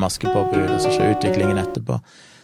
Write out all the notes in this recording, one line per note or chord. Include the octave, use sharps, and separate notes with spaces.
F#4
D#3
F#4
D4
F#4
F#3
F4